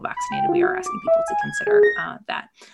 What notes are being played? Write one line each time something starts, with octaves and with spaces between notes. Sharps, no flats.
B5
G5
F4
F#4
D6
E5
G#5
G#6
G#4
A#6